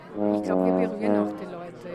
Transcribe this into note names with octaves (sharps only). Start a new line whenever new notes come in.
G#2
F#2
G#2